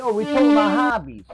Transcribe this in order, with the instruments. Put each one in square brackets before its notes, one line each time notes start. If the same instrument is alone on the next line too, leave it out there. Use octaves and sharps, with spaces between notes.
[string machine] D4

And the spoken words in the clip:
Oh, we're talking about hobbies.